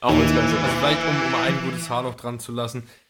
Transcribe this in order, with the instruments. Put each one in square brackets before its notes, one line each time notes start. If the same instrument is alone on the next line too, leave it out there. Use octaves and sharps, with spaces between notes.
[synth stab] D#2 [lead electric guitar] E3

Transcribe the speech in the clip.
Auch wenn es keinen Sinn Also macht. vielleicht, um, um ein gutes Haar noch dran zu lassen.